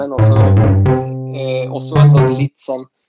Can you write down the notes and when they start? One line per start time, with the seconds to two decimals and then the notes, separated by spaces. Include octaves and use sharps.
0.18 A2
0.36 A2
0.40 G2
0.57 A2
0.64 G2
0.86 C3
1.95 D3
2.17 C3